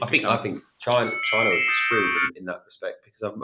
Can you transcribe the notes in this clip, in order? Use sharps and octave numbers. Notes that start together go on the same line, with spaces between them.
E6 C#7
C7 D7 F#7 G7
A#6 E7
D#6 G6 A6
C#6 D#6 G6 D7
F6 F#6 A6 C#7 E7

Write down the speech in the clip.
I think I think China China would be screwed in, in that respect because I'm,